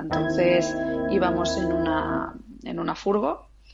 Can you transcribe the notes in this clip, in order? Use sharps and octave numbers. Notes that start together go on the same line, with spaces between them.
D#2 D#3 C4 E4 G#6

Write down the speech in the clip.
Entonces íbamos en una, en una furgo